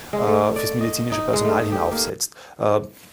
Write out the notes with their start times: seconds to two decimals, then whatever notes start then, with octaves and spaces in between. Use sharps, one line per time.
0.13 G#3
0.27 A3
0.56 D5
0.81 D#5
1.12 D#4
1.33 G#3
1.44 A3
1.72 G4
1.92 A#3